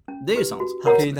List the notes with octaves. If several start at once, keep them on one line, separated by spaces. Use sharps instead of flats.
C#4
E4 G4 B4
F#4
A#4 C#5 F#5 A#5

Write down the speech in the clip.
Det är ju sant. Han kan ju Absolut.